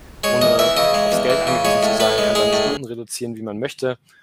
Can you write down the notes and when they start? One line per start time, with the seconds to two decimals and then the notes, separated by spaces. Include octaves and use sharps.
0.24 G#3 C#5
0.42 E2 D#5
0.59 E3 E5
0.77 C#3 D#5
0.94 G#3
1.12 E2
1.30 E3
1.47 C#3
1.65 G#3 C#5
1.83 A2
2.00 A2 B4
2.18 G#3
2.35 G#3 G#4
2.53 A2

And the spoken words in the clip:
ohne aufs Geld angewiesen zu sein, kann seine Stunden reduzieren, wie man möchte.